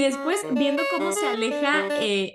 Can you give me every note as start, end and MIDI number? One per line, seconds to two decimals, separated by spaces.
0.12 0.31 61
0.32 0.40 68
0.43 0.54 51
0.56 0.77 62
0.78 0.95 73
1.00 1.15 55
1.16 1.34 68
1.36 1.49 69
1.51 1.68 62
1.73 1.85 55
1.89 2.04 62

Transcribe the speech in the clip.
después viendo cómo se aleja eh,